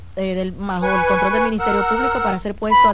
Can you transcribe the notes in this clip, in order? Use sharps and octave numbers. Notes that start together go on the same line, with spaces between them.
B4 G#5 C#6
A#4 F#5 E6
B3 B5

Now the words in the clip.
eh, del, bajo el control del Ministerio Público para ser puesto a